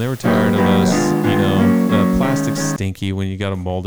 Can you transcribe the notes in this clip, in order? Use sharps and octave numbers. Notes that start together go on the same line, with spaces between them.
F#3 A#3 D#4 G4 B4
F#3 A#3 D#4 G4 B4
D#3 G#3 B3 D4 F4
D#3 G#3 B3 D4 F4
F#3 A#3 C#4
F#3 A#3 C#4
D#3 G#3 C#4
D#3 G#3 C#4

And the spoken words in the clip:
They were tired of us, you know, the plastic's stinky when you got to mold